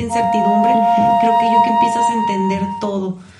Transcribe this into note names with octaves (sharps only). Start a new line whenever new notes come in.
F5 A#5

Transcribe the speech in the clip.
incertidumbre, creo que yo que empiezas a entender todo,